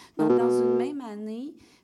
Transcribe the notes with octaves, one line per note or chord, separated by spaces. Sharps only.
D#3
B2
B2